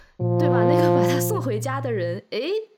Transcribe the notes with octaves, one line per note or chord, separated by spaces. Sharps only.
A#2 F3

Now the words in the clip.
对吧？那个把他送回家的人，诶，